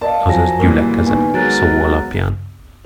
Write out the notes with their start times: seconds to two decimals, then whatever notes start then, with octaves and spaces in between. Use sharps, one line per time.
0.01 A#4 D5 D#5 F5 A5
0.29 F3 F#3 G#5 A#6
0.60 A#2 E3 G3 A#4
1.07 D#3 B3 G#5 C#6
1.34 F#3 G#3 A#4 F#6 A6 D7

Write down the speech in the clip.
azaz gyülekezet szó alapján.